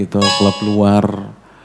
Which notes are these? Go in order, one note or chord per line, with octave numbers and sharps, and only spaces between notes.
C#5 G#5 A5 B5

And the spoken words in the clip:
gitu klub luar